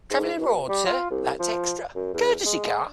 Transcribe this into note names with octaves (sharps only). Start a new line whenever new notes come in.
G#2
B2
G3
F4
C2
F3
F#2
E2
G#3